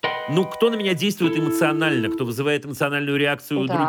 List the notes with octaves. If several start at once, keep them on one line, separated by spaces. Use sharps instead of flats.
B4 D#5 F#5 G5 C6
E4 A4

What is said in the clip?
Ну, кто на меня действует эмоционально, кто вызывает эмоциональную реакцию у да.